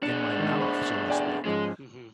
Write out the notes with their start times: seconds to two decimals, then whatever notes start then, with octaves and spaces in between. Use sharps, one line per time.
0.03 B2 D4 C#7
0.40 D#3 G#3
0.60 C5 B5 C#6
1.10 D5 G5 G#5
1.45 G#2 F3 G#3 C#4